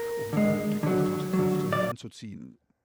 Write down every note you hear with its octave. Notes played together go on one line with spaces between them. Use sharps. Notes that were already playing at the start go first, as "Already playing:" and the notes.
Already playing: A#4
D3 G#3
D3 F#3
F#3
D3
D5